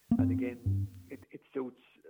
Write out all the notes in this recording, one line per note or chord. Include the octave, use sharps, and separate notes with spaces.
A#3
G2 C4
G2